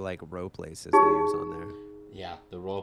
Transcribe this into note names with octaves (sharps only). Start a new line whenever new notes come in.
D#4 G#4